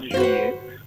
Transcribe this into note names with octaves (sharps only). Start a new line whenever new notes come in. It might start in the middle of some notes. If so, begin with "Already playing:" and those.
F#4 B4 C5 F5 F#5